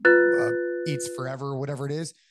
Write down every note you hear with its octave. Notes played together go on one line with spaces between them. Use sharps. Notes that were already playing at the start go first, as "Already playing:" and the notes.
F4 B4 F#6 A6